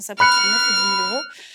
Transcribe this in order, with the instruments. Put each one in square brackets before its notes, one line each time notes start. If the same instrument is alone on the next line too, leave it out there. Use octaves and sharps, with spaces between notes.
[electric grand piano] B5 F#6 C#7 [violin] F6